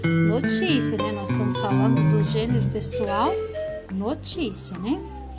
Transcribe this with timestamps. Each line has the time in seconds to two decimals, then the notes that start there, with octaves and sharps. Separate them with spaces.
0.04 E3
0.44 A3
0.68 D3
1.00 C5
1.29 B2
1.55 B4
1.71 C3
1.97 D#3
2.26 D2
2.49 C2
2.92 B4
3.06 C#5
3.24 A4
3.53 D#5